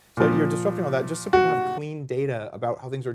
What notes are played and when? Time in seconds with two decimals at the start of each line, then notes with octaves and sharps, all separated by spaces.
0.17 A#2 F3
1.33 F#4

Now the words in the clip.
So you're disrupting all that just so people have clean data about how things are